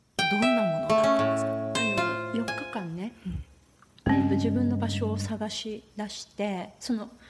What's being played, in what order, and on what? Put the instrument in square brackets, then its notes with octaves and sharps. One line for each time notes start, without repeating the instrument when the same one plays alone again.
[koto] G5
E5
A3
C#4
A2
C5
F4
G#5
[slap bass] G2 C#3 G#3 [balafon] C4 C#4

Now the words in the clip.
どんなものだったんですか、あの4日間ね、えー、と自分の場所を探し出してその